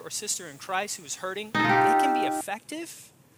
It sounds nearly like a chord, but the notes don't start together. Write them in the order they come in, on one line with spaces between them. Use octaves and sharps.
D#4 A4 F4 G4